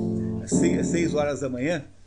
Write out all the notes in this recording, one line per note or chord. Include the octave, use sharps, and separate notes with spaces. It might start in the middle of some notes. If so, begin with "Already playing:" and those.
Already playing: A1 A2 F3
F2 C#3 F#3 A3 D4